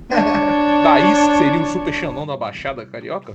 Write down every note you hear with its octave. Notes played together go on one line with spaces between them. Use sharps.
D4 C#5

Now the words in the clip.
Daí seria o Super Xandão da Baixada Carioca?